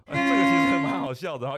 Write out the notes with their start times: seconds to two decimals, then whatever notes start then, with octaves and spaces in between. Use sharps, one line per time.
0.10 C#4 F4